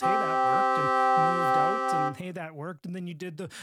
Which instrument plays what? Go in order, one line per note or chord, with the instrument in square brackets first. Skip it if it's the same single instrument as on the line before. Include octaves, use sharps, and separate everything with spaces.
[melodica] C4 G4